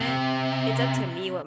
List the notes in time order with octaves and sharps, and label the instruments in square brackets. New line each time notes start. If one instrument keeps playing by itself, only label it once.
[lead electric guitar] C3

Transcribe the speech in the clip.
it, it's up to me what